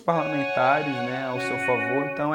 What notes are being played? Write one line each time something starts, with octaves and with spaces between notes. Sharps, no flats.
C#5 F#5 G#5
C#4 F#4 D#7